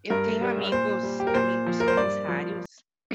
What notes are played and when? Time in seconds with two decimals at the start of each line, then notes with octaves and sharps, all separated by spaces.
0.10 G2 A#4
0.41 G3
0.72 A#2 C5
1.03 G3
1.20 G4
1.27 A#4
1.35 A#2 C5
1.66 F3
1.80 A#4
1.88 C5
1.97 G2 D5
2.28 F3